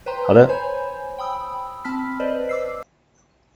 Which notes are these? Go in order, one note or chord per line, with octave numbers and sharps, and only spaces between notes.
B4 C5 G5 A#5 C6
C5 C#5 G#5 B5 G6
G5 B5 D#6 E6
C4 A5 B5 F6 B6
B4 C5 D5 D#5
D6 E6 C7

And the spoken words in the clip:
好的，